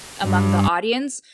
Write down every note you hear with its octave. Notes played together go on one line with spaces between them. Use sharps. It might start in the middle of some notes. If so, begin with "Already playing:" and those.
G2